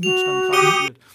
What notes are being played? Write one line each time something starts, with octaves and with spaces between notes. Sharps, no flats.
F#4 F7
G4 D#6 C#7 D#7 G7